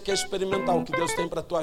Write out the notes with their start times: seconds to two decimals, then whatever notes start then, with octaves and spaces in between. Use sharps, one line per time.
0.11 F#5
0.52 E3 B3 C5
0.93 C5
1.01 B4
1.09 A4
1.17 B4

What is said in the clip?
quer experimentar o que Deus tem para a tua